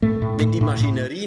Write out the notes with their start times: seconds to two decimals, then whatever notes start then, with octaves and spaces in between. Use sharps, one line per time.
0.02 A2 A3
0.22 A2
0.41 A2
0.61 A2
0.80 A2